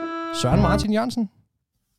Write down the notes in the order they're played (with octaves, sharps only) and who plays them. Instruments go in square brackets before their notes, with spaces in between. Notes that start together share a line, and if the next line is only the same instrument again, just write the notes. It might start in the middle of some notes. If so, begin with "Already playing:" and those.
Already playing: [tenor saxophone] E4
[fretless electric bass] C2 C3 D#3 F#3 [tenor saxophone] D#4
[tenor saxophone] D4